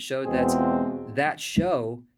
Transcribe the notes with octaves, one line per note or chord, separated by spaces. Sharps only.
E2 B2 G#3 C4 G#4
F4